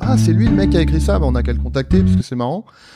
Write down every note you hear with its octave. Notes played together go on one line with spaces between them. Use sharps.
A2
C#2 D4
F#2 F#3